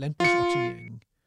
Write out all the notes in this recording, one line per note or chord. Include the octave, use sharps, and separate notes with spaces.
F4 C#7